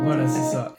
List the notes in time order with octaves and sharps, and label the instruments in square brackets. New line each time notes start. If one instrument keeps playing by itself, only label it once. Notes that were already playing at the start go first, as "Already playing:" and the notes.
Already playing: [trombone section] C#3 F3 A#3 D#4